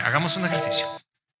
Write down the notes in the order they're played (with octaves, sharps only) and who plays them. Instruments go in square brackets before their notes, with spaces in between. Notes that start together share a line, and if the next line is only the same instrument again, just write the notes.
[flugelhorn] E4
[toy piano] A#4 D5 G5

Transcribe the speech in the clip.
hagamos un ejercicio.